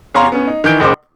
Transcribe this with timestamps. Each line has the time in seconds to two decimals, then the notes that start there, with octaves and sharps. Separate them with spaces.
0.14 E2 C#5 F5 A#5 C6
0.32 B3 C#4
0.47 D#4
0.64 D#3 E3 G6 D7
0.80 F#1 C#2 C5 D6